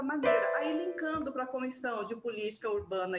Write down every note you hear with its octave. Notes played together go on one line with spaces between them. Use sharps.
B4 C5 D5 E5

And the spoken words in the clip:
maneira. Aí, linkando para a Comissão de Política Urbana